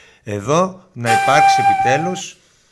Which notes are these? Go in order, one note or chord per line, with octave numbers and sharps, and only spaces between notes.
G5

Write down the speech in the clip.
Εδώ να υπάρξει επιτέλους